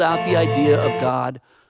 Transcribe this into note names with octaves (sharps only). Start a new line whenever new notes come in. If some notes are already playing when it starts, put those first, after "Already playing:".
F3 A3
A2
F3 A3
A2
F3 A3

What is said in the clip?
out the idea of God